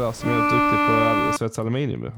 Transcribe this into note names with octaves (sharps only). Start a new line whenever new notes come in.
D4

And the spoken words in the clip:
där som är jävligt duktig på al- svetsa aluminium.